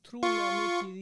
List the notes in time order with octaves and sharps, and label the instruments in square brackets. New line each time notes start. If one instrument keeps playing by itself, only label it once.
[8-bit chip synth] F4 C#6